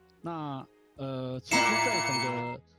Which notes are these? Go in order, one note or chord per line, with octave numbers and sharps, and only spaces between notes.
A2 A#3 E4 A#5 C7 C#7 E7